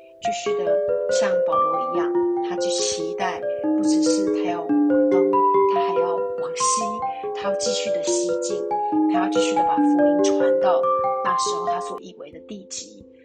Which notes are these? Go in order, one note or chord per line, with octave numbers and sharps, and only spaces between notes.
F5
G#4
D5
B4
C5
C5
D6
G5
F4
F4
G5
C5
G#4
G#4
F5
D5
D#4
D#4
B4
G#4
F5
D4
C5
G4
B5
G4
F5
B4
B4
B4
C6
F5
G5
G#4
D5
B4
D5
F4
B4
G#4
G#5
D#4
F5
B4
G#5
D4
D5
G4
C5
C5
D6
G5
C6
G#4
F5